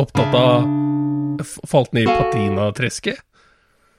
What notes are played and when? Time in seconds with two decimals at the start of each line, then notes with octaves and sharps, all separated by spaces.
0.15 C#3 D4 E5
2.06 F#4 A4 F5 G#5